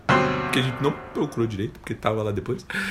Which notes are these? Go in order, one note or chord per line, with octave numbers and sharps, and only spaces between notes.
D2 G2 B2 F#3 C4 C6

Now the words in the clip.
Porque a gente não procurou direito, porque estava lá depois.